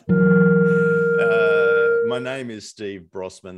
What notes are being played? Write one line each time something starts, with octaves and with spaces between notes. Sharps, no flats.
E3 F#3 A#4